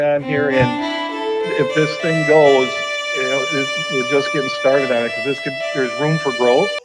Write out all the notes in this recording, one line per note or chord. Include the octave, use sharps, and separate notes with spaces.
C4
D4
E4
A4
C5
D5
E5
D5
E5
D5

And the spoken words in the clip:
on here. And if this thing goes, you know, this, we're just getting started on it because this could, there's room for growth.